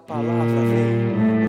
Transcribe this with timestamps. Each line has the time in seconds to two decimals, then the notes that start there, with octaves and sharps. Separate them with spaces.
0.12 A#2
0.64 G3
1.16 A2 A3